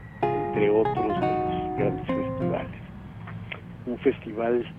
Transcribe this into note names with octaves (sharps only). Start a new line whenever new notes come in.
C2 F4 G#4
C3 F#3
C2 G#4
F#4
F4
C3 F#3
D#4 F#4
F2
C3 F3
F2 C4
C3 F3